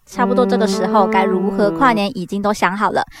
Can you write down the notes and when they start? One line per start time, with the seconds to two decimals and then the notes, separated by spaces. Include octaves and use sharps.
0.15 G3
0.73 A3
1.31 G3
1.62 E3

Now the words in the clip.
差不多这个时候该如何跨年已经都想好了，